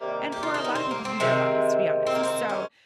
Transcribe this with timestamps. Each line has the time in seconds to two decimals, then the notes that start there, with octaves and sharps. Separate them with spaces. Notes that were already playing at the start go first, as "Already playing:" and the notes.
Already playing: C3 D#3 G3 A#3
0.32 G4
0.43 F4
0.54 D#4
0.64 C#4
0.75 C4
0.91 A#3
1.05 C4
1.20 C3 D#3 G#3
2.07 C4
2.15 A#3
2.23 C4
2.49 C#4